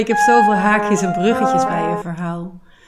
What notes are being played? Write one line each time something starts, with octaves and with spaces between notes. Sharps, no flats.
G#5
G#3
F5
C4
G#3